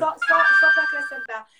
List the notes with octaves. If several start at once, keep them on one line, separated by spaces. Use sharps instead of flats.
F6
G#6
D6
A6
G6